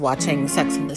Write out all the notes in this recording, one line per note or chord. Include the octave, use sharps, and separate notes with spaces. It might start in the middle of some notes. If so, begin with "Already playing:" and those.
E3 G#3 C#4
F3 A3 C#4 F4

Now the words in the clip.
watching Sex in the